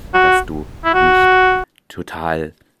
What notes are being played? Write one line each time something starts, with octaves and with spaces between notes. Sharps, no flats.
F#4
E4
F#4